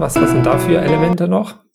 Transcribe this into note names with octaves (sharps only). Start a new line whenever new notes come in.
B2 E4
F#3
A#3